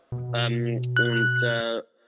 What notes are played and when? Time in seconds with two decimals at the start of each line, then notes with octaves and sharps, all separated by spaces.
0.12 B2
0.97 F#6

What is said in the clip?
Ähm, und, äh,